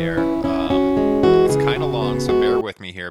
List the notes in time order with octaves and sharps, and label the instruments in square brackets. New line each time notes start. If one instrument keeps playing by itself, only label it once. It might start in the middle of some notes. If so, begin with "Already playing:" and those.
Already playing: [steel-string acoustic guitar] E3
C#4 E4
C#4 E4
C#4 F#4
G#3
E3 F#4
C#3 G#4
C#3 F#4
B3
G#3 F#4